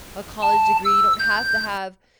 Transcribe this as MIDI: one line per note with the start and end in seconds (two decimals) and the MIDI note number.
0.43 0.77 81
0.85 1.13 88
1.19 1.63 91